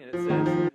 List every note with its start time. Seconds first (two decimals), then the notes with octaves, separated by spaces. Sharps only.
0.13 F3
0.30 D#3
0.46 F3